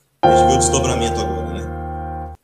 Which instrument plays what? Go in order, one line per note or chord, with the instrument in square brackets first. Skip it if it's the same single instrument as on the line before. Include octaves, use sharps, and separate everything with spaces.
[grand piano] D#2 F4 C5 G5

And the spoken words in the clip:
A gente vê o desdobramento agora, né?